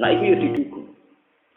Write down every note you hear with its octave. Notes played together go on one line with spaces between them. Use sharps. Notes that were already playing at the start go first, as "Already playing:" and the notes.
A#2 F#5
A#2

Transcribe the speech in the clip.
Nah iku ya didukung.